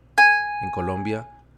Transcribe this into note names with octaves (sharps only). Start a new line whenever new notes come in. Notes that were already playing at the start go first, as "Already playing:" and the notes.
G#5